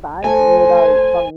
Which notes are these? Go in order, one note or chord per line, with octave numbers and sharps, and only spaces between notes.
A3 C5 G#5